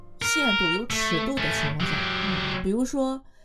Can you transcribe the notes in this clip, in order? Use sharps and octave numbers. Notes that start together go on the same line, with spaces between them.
A#4
A3
A3 C#4
F#3 G4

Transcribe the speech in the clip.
限度、有尺度的情况下。嗯比如说，